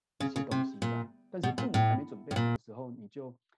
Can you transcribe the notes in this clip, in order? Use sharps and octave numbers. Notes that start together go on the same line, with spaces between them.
C#3
C#3
C3
A#2
B2
A#2
A2
A2
A#2